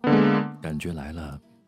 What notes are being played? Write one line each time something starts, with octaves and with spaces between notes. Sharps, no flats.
D3 G#3 A#3 B3